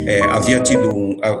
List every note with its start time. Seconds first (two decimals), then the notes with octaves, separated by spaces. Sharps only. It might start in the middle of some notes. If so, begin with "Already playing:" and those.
Already playing: E1 D#2 D#3
0.21 C#6
0.45 D#5
0.60 D#5
0.68 A#2 C#5
0.75 B4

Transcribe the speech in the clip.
É, havia tido, um,